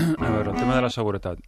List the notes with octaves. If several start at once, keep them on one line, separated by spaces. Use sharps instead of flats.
E2
B3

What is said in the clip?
a veure, el tema de la seguretat.